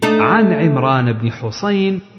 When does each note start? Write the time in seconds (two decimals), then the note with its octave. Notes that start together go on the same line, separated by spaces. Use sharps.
0.02 A3 D4 D#4